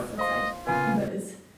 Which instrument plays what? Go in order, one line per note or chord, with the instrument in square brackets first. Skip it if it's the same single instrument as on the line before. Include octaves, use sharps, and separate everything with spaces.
[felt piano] C5 F5 C6 [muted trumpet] D#5
[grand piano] A#2 C#3 B3 [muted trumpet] F4 [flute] G#5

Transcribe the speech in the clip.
dass zur Zeit über ist